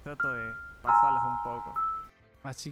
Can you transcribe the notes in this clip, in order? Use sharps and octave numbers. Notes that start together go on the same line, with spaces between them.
F6
G#5 A#5 C6 E6 F6
E6